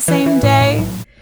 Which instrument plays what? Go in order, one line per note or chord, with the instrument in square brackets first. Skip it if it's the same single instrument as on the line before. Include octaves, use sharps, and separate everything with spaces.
[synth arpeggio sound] E3
E3
A2
A2
B1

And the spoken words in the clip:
same day